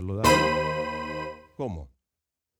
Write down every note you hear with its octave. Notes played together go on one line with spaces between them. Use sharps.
D#2 C5 B5 D#7